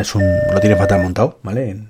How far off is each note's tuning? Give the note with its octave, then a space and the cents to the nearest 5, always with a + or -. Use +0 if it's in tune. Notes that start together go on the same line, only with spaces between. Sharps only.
D5 +35